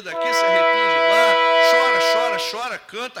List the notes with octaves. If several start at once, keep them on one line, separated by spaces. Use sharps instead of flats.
E4 B4 E5